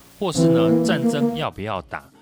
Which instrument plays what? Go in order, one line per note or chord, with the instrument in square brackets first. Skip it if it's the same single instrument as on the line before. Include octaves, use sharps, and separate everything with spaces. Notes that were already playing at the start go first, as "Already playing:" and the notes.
[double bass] E3 [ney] C4
[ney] C4
A#3
A3
A#3
A#3